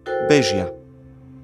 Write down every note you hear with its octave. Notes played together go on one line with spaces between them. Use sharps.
E4 F#4 A4 A#4 C5 G5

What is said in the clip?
bežia.